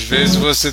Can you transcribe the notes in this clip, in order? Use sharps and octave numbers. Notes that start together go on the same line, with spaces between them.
F#2 C#3 E3 F#3 A3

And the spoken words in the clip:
vezes você